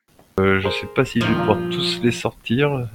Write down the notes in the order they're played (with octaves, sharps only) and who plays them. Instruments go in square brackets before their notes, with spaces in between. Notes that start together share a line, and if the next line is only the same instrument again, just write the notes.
[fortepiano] G#4 A#4 C5
[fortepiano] D#2 A#3 D#4 [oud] F3
[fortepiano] G2 A#2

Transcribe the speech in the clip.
Euh, je sais pas si je vais pouvoir tous les sortir.